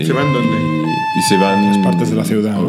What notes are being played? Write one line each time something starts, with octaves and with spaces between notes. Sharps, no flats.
C5
A5